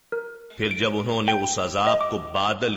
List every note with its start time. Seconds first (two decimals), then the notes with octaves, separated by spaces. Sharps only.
0.12 A#4
0.71 D7
1.28 G5
1.87 D#5
2.01 D6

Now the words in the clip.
پھر جب انہوں نے اس عذاب کو بادل